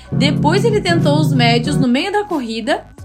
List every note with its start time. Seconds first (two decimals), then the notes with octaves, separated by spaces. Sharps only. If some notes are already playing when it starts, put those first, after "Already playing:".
0.12 C#3 F3 A3
0.89 C3 D#3 F#3 C4
1.66 D#3 F#3